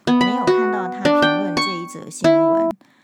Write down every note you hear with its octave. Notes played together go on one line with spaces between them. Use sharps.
B3
B5
F#4
D4
G5
C#6
E4